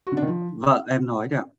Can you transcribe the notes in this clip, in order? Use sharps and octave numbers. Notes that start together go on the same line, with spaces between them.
F#4
D3
D4
D#3
F3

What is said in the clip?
Vợ em nói đấy ạ.